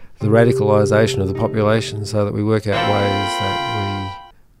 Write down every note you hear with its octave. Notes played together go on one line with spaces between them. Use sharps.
C3
A3
D#4
A#3 C4 F4 A4 G5 B5